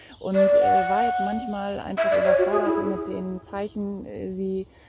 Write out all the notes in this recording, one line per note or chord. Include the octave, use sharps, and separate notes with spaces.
D5
F#5
E5
D5
C#5
F#4
G#4
E4